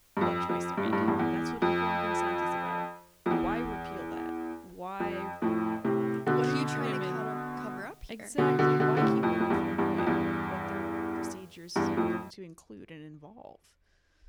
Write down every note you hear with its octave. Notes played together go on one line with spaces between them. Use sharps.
G2
F2
F2
G2
A2
G2
A2
E2 G2
E2
F2
F2
E2
F2
F2 A2
A2 C3
B2 D3
B2 D3
B2 D3
B2 D3
D3
A2 C3
F2 A2
F2
E2 G2
E2 G2
F2
E2 G2
E2 G2
F2 A2